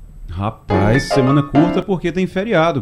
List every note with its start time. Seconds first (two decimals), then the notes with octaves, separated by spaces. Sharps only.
0.70 F3 F#3 D#4 G#4
0.94 A6 C#7
1.11 G#4 C5 D5 D#5 F5
1.27 C#6 D#6
1.55 F3 C4 D4 E4 F5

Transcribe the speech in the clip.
Rapaz, semana curta porque tem feriado.